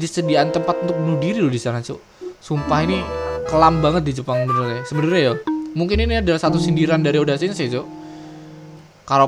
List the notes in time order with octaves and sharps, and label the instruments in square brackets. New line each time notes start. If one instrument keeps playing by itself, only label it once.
[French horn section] C4 E4 A#4 C5
[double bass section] D#2 [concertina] E4 D5 A5
[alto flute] B4
[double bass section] C2 [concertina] G#4 E5 G#5
[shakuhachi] D#5
D6
B4
B4
B4
A4
[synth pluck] D#4
D2
[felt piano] D#3 F3